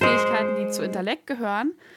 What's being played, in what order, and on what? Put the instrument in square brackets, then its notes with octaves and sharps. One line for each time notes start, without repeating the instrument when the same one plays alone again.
[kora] G#3 C5